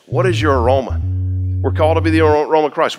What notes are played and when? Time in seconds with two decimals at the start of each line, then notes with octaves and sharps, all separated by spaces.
0.12 B2
0.30 A2
0.42 F#2
0.55 E2
0.66 F#2
0.90 E2
1.02 F#2